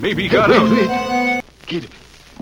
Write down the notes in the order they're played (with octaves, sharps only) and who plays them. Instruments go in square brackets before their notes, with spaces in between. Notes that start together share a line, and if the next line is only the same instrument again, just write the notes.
[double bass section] A#1 D#2 A#2
[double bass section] A3 [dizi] C5
[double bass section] B3 [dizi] F#5